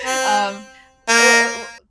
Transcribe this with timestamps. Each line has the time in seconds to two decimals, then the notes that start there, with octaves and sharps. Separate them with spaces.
0.05 C4
1.09 A#3